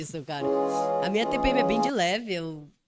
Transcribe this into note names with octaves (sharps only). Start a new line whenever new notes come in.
E3 G#3 C#4 F4 G#4
E3 G#3 C#4 F4 G#4